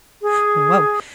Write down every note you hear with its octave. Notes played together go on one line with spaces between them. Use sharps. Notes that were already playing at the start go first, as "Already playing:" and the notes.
G#4